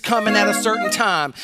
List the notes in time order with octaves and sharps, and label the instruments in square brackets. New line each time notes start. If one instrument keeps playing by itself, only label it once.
[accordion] D#5
[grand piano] G#3 B3 D#4 G#4 [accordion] C#5 F5
[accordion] F5
D#5